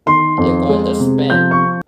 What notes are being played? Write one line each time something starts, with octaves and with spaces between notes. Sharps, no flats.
D#3 C6
F2
G#3
C3
F3 G6
C#6